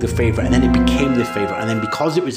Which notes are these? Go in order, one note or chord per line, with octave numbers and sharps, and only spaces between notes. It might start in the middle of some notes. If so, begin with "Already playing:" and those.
A#1 E2 A2 A#4 D7
B1 F3 B3 C4 C5 E5
C5 E5 G#5 E6 F6 C7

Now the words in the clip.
the favourite, and then it became the favourite, and then because it was